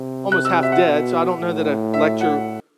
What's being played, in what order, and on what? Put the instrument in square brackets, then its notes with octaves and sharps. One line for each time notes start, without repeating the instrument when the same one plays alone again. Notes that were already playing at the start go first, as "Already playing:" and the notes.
Already playing: [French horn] C3
[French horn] C3 [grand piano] F#6
[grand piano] E6
E5
F#5
[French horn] B2
A2
[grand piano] E5
F#5